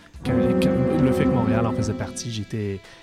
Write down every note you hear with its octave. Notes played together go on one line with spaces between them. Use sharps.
G#1 E2 F#3 G3 B3 C4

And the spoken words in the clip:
Quand, quand- le fait que Montréal en faisait partie, j'étais